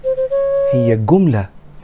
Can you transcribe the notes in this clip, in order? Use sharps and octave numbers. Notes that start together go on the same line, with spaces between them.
C5
C5
C#5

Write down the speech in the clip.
هي الجمله